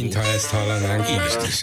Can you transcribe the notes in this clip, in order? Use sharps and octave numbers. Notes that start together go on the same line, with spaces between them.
C#5
D3
C#4
F5
G2
A#3
D4
A#2